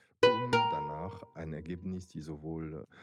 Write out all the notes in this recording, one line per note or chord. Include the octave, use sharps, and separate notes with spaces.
B4
A#4